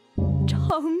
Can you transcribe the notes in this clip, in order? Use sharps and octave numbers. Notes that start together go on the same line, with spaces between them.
F2 C#3 G3
G3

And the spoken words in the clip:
长